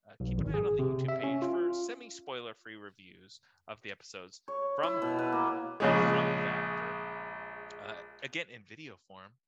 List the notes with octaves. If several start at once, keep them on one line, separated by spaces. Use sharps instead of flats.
B1
G#1
G#4
C3
E5
C#4
F4
C#5
E4
B2
B4
A#3
A#1 C#3 G#3